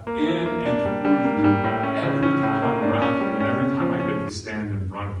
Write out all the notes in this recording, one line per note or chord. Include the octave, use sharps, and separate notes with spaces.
A#3
E4
A#3
D4
G3
G3
A#3
G3
A2
C#4
C#3
C#4
A2
A#3
D4
C#4
G3
C#4
C#3
F3
C#4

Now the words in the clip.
in and through you every time I'm around you and every time I get to stand in front of